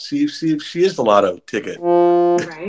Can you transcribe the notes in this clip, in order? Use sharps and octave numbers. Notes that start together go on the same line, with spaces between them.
F3